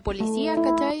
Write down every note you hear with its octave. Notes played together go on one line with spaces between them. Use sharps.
A3
E4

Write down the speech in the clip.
policías, ¿cachai?